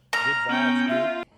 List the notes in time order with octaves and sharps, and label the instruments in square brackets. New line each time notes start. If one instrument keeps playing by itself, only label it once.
[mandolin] A#5 [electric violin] F6
[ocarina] B3 [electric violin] C#4 G5
[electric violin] F4 [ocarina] E5